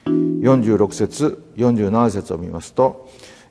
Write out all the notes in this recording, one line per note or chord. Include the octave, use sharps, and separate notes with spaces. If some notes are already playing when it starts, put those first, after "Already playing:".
E3 B3 D4 E4 F#4